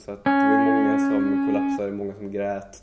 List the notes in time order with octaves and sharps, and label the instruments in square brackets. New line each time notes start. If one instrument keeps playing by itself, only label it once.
[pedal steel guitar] C#4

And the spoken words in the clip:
Så att det var ju många som kollapsade, många som grät.